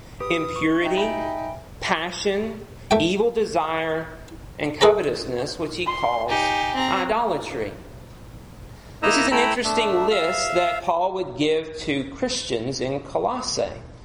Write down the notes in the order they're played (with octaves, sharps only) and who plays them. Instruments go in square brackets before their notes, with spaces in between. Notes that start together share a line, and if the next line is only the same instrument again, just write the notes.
[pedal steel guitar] G4 [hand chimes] B4 [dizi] D#6
[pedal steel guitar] C#6
[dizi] D#4 [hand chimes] E5 G5
[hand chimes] E5 G#5 [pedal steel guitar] G5 B5
[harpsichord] A3 G5
G#4 A4 B4 A#5
[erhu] C6
[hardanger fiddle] D#4 G4 [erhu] G#5
[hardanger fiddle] C4 A#5
[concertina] A#3 D#4 E4 D#5 A#5 E6
A3 E4 G5 A#5 B5 E6
A3 D4 E5
E5 F5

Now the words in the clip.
impurity, passion, evil desire, and covetousness, which he calls idolatry. This is an interesting list that Paul would give to Christians in Colossae.